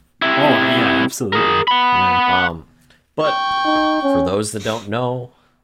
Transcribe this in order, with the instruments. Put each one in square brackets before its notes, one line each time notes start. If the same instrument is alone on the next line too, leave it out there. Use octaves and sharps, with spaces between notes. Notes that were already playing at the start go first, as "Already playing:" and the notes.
[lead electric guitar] C3 E4
G#4 A#4
F#5 B5
[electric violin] G5 C#6
[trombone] D#4
C#4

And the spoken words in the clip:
oh yeah, absolutely. Yeah. Um, but for those that don't know,